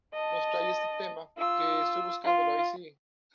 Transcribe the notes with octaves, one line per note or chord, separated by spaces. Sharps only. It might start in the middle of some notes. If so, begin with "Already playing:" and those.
D#5 A5
F4 E6
F4